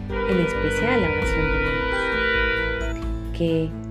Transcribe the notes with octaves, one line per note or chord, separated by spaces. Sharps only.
A#4 B4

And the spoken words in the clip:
en especial la oración de lenguas. Que